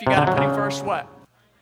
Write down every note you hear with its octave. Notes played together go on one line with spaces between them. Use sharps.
C3
D3
F#3
C#3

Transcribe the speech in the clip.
you got to put him first what?